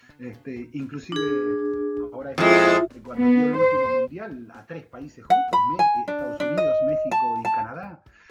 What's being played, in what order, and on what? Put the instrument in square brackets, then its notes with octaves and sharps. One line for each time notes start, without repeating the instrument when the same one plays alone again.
[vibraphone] D4 G#4
[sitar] F2 G#3 [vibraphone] E4 F4 E5
[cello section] B3
C5
[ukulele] F#5
B5
G#5
D4
D4
D#5
A5
A5